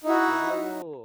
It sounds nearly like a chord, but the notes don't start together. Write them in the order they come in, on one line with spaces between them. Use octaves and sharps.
D#4 E4 F#4